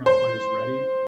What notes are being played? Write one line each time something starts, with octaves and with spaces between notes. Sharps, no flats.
C5